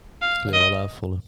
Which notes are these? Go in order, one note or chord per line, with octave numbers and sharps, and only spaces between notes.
F5
D#5